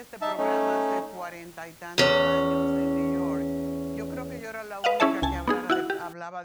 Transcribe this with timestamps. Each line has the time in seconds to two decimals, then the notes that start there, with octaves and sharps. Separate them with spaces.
0.22 D#4 E5 A5
0.38 A3 C#4 D#4
1.98 E2 C#4
4.84 B4 D#5 F5 F#5
5.00 C#4 E4 G#4 C#5 E5 A5
5.22 C#2 G#5 A5
5.48 B3 D#4 G#4
5.70 E4 F#4 F#5
5.90 G4